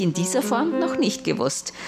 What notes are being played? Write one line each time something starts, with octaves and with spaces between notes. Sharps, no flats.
F#3
G#3
C4